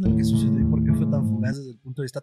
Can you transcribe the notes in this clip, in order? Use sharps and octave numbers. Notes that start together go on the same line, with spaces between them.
D#2 A2
C#3 E3 G#3
D#2
C#3 E3 G#3
G#2